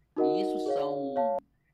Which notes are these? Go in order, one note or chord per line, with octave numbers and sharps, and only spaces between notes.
D#4 F#4 A#4 D#5 F#5
G#4 C#5 F5
C#5 F5 A5